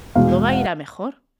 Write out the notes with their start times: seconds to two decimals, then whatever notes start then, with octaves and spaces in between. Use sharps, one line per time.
0.15 E2 B2 G#3 F5
0.50 F#5